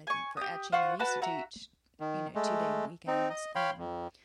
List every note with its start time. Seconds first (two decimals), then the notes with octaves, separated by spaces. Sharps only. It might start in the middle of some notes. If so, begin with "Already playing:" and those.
0.07 G#5 C#6
0.37 G4 D#6
0.72 F4 C5 F#5 C#6
0.99 F#4 B4 A5 F#6
1.22 F#4 E5 F#5 A#5
2.00 D#3
2.35 G#3 A3
3.07 C4 D#4
3.30 D#5
3.55 C#5 F5 G5 B5 C6
3.78 F2